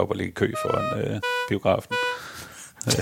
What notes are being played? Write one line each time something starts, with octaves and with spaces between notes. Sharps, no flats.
D#5
E5
D#5
B4
B4